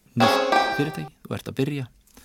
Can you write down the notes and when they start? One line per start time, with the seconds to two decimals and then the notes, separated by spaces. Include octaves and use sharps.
0.20 C4 C#4 G#4 C#5
0.52 G4 G5